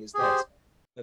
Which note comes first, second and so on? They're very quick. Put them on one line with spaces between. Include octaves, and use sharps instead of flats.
G#4 G4 C5